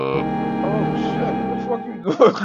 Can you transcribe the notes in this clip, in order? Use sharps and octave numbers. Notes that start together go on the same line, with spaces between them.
C2 D#3 A#3 G#4 G5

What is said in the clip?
shit, what the fuck you doing?